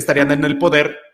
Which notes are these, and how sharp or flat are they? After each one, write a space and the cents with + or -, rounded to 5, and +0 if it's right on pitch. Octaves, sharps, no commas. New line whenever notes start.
C#4 +15